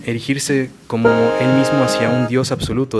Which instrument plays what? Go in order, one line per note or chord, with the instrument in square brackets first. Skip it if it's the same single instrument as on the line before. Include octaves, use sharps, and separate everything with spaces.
[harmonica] C4 [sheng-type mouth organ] D#4 G#4 F6 [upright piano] A#4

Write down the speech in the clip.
erigirse como él mismo hacia un dios absoluto